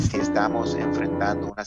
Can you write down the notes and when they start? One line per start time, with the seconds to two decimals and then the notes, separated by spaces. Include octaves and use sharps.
0.14 C#4
0.20 F2 D4
0.34 E3
0.50 F2
0.65 C#3
0.81 F2 D4
0.97 E3
1.12 F2
1.28 C#3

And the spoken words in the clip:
si estamos enfrentando una